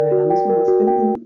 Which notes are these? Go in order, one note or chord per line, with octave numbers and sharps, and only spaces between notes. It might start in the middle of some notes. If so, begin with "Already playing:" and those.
Already playing: A#4 D5 G5
F#4
G5
A#4
F#4
G5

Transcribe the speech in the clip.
will, dann muss man was finden,